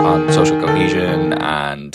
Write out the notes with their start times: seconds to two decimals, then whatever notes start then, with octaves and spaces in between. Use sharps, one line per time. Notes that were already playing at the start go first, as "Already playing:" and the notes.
Already playing: D#3 G#4
0.28 D#3
0.67 D#3 A4
1.08 D#3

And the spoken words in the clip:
on social cohesion and